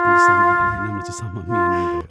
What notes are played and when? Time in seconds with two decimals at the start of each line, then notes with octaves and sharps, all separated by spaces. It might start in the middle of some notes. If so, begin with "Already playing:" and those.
Already playing: F4
1.47 F4